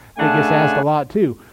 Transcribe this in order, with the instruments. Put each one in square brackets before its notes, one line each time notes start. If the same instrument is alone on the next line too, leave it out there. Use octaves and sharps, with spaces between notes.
[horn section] C#3 A3 D4 F#5 G#5 A5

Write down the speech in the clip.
that gets asked a lot too.